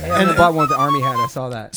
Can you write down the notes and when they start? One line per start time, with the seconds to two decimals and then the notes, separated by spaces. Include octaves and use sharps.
0.10 D#6
0.24 E6
0.36 F6
0.59 E6
0.69 D#6
0.78 D6
0.88 C#6
1.01 C#6
1.14 C6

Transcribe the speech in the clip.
Yeah, and I bought one with the army hat. I saw that.